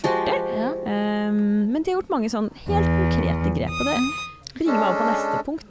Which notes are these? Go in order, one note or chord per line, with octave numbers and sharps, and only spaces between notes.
F3 G#3 F#4 G4
E2
D#6
G#3 C#4 D4 A4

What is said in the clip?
40. ja. Um, men de har gjort mange sånn helt konkrete grep. Og det bringer meg over på neste punkt.